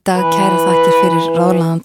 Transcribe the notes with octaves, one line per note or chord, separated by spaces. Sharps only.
E3 B4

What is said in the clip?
dag, kæra þakkir fyrir ráðlaðan